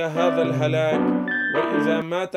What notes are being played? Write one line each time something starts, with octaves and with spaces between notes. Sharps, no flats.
C4 D5 E5
C3
F#3 B3 C4 D4
G6 A6
E4 A#4 D5 B5 D#6
A3 D4 G6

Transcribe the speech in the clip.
هذا الهلاك؟ وإذا مات